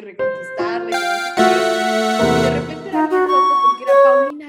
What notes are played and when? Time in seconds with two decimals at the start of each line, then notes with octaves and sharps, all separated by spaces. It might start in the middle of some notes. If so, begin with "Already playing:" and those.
0.19 C5
0.59 F4
0.92 F5 G5
1.37 A3 F4 F#4 E5 F#5
2.19 E2 C3 A#3
2.92 D#4
3.11 F#4
3.27 C#6
3.88 C#5